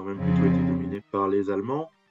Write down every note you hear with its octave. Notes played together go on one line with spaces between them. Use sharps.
F2 C#3 F3 C4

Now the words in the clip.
ont même plutôt été dominés par les Allemands.